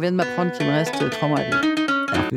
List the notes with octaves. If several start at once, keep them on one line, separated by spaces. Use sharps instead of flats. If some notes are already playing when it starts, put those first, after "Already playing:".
Already playing: B2
B3
A3
B3
C#4
B3
A3
A3
C#4
D#4
D#4
C#4
C#4
A2 F#3 D#4